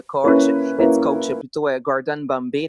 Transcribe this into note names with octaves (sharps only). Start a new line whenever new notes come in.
A#3 C#4 E4 B4
A#3 C#4 E4 B4